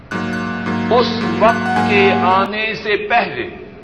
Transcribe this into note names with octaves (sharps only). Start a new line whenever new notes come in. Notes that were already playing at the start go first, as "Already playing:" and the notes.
G#2 F#3 A#3 F#6
F#6
G#2 F#3 A#3
G#2 F#3 A#3
F#6
F#5
G#2 F#3 A#3 G#5
A#3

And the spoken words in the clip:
اس وقت کے آنے سے پہلے